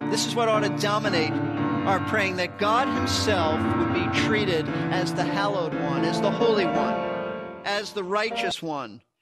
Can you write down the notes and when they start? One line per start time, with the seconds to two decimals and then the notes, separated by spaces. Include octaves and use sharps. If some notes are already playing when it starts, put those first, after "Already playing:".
0.01 A#2 D3
0.53 A#2 D3
1.05 A2 C#3
1.32 D3
1.44 C#3
1.57 G2 A#2
2.61 G2
2.78 G2
2.95 F2
3.13 G2
3.25 G2
3.38 F2 A2
3.51 A2 C#3
3.64 G2 A#2
3.90 A2 C#3
4.16 A#2 D3
4.68 C#3 E3
5.20 D3 F3
5.72 C#3 E3
5.97 F3 A3
6.15 A3
6.23 G3 A#3
6.40 A3 C#4
6.58 G3 A#3
6.75 F3 A3
8.30 G3 A#3